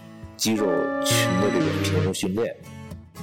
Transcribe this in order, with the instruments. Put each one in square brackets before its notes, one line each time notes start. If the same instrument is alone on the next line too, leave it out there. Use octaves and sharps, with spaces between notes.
[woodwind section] C#4 D5
[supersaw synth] A#2 B6
G2 D#3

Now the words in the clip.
肌肉群的这种平衡训练，